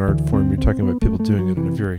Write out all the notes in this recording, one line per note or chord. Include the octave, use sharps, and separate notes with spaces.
D2 D3 E3
C4
C4
B3
A3
A3
F#3
C3 E3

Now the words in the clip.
art form, you're talking about people doing it in a very